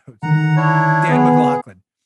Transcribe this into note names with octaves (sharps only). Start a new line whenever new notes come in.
D3 D#3 F#5 A#5
D4 E4 C#5
B3 G#4